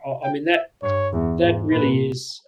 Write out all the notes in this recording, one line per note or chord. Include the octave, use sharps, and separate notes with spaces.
G5
E5
G2 C#5
E2
G#2
A#2 B4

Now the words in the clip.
I, I, mean that that really is